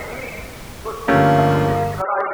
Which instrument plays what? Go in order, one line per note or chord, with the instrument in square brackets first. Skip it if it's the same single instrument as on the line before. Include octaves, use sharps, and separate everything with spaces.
[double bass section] G2 D3 [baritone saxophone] F3 [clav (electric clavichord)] A3 C#4 G4 [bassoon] A#3